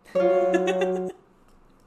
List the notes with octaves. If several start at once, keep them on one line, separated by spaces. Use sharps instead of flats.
F#3 F4 C#5